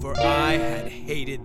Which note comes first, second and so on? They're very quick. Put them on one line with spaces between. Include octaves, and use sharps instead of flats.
F5 D5 A#4 E4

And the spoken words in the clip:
for I had hated